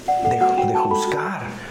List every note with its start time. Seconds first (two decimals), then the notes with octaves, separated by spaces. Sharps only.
0.08 D5 F#5
0.25 A4 F#5
0.41 F#4 F#5
0.58 F#4 G5
0.74 F#4 A5
0.91 A4 B5
1.08 F#4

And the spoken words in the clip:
de, de juzgar,